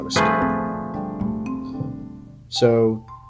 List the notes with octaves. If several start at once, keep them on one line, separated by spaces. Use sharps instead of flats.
F3 A3 G#4 B4